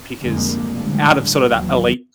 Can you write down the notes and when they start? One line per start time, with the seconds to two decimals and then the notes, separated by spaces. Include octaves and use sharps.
0.18 F1 F2 D3 G3 G#3 A#3
0.72 A2 D3 F3 G3 G#3
1.48 D#2 E3 F#3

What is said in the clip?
pickers out of sort of that elite